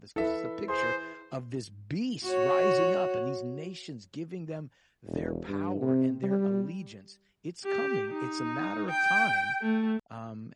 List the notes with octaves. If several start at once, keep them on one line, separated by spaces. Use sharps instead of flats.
E4 A4 B4 E5
G#4 C5 C6
F#4 C#5
E1
G2
C3
G3
G4
D#4
G5
A3